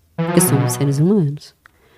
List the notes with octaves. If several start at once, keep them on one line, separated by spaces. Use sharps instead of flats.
E3
F3
F#3
B2